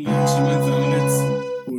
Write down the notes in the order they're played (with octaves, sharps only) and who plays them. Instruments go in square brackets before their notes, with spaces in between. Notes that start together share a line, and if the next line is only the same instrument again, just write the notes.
[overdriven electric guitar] C#2 [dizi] B4